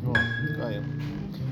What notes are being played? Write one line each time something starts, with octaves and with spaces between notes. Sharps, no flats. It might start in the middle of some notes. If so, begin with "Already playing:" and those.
G#6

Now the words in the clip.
ო, კაი.